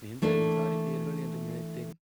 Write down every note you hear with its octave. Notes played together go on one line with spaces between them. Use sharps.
E3 A3 A#3 D4